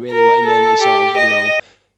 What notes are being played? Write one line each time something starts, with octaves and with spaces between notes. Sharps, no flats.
A#4
A4
G4
D#5